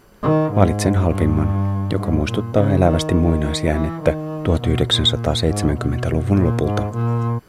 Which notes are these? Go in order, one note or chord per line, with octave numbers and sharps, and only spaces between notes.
D#3
G#2
G2
G#2
A#2
C#3
D#3
E3
D#3
B2
A#2
G#2
B2
A#2
G#2
A#2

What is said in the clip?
Valitsen halvimman, joka muistuttaa elävästi muinaisjäänettä 1970-luvun lopulta.